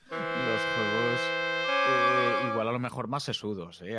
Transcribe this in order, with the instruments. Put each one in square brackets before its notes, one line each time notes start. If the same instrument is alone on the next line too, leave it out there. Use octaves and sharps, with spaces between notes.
[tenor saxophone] E3 [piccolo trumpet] C5
[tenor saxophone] C#4 [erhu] D6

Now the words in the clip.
los juegos eh, igual a lo mejor más sesudos, ¿eh?